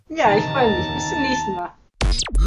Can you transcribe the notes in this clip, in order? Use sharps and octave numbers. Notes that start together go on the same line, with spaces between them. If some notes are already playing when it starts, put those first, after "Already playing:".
C3 D#3 A5 A#5
D#2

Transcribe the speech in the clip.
Ja, ich freue mich. Bis zum nächsten Mal.